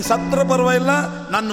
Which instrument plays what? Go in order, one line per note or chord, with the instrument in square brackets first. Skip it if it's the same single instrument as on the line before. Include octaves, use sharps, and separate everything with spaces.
[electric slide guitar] F3 F#3 C#4 B4